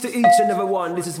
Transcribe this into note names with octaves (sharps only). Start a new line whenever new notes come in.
F5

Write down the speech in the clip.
to each and every one. This is